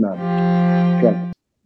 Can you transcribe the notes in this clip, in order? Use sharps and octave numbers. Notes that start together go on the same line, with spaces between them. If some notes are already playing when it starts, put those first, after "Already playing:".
F3 G4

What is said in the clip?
nada. Pronto.